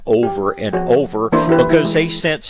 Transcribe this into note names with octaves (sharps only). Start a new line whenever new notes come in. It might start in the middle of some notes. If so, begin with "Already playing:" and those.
G4
F3 F#4 G#4 C#5
E3 A#3 D4 E4 C5
E3 E4 G4 B4
E4
E3 G#3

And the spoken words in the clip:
over and over because they sense